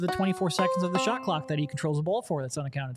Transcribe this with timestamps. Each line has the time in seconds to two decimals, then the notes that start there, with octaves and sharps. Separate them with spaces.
0.08 F#4
0.59 C5
0.95 C4